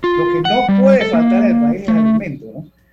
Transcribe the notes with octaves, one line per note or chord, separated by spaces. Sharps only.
F4
F#5
G3
A4
A#3
A3